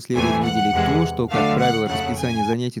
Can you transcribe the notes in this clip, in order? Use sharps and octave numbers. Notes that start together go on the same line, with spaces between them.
E2 C3 E3 A3 G#5
F#5
E2 C3 E3 G#3
D2 D3 F#3 A3 F5
F#5
F2 C#3 F#3 A3 F#5
G#5